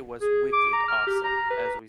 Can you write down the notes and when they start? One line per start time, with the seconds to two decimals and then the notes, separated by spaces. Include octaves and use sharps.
0.21 G#4
0.53 D6
0.73 A#5
0.88 F6
1.07 G4
1.24 A#5
1.50 B4